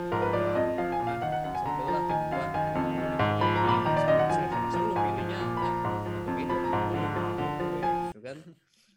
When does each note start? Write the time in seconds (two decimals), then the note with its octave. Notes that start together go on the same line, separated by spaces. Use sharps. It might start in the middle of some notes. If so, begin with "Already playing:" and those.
Already playing: F3
0.12 G#2 A#4
0.22 B4
0.33 F3 D5
0.55 F2 D#5
0.78 F3 F5
0.92 G#5
1.00 A#2
1.07 F5
1.22 D#3 F#5
1.32 F#5
1.44 F#2 F#5
1.55 G#5
1.66 D3 A#5
1.87 F3 A#5
2.09 D#3 G#5
2.31 F#2 F5
2.54 D#3 G#5
2.75 F2
2.98 D#3
3.19 G#2
3.41 F3 B5
3.56 A#5
3.64 A#2
3.69 B5
3.85 D#3 A#5
3.97 D5
4.08 F#2 D#5
4.19 F#5
4.30 F3 G#5
4.51 A#2 A#5
4.74 F3 A#5
4.96 G#2 G#5
5.18 F3
5.40 A#2
5.57 B5
5.62 F3 A#5
5.84 G#2
6.06 F3
6.27 F2
6.50 F3 B5
6.64 A#5
6.73 G#2
6.94 D3
7.16 F3
7.38 D3
7.60 F3
7.82 F3 G#5